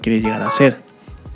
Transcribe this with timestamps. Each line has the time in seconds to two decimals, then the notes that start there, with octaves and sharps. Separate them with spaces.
0.24 A4 A5
0.46 C#5 C#6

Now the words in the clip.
quiere llegar a hacer.